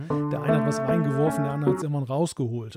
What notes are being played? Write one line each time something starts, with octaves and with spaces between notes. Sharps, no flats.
D3
A3
A3
C#4
F#3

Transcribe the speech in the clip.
mhm. der eine hat was reingeworfen, der andere hat es irgendwann rausgeholt.